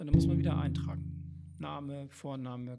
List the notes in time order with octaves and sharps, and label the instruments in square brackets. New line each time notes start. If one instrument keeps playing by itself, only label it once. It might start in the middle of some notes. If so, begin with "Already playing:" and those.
[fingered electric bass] F2 C#3 E3